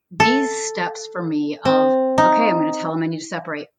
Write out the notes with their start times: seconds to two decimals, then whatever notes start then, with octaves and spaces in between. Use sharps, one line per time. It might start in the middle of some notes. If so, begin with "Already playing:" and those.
0.20 A4
1.65 C4
2.18 D#4